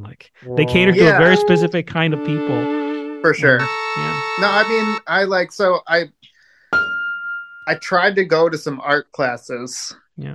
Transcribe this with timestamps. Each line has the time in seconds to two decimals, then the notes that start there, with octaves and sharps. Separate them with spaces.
0.45 B2
1.18 G#4
2.09 D4 A4
3.59 A4 A#5 C#6 E6
6.73 F6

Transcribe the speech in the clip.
Like they cater to a very specific kind of people. for sure. Yeah. No, I mean, I like so I I tried to go to some art classes Yeah.